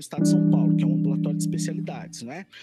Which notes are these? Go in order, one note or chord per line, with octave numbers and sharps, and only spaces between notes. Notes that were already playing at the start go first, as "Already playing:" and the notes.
E3 G3 D4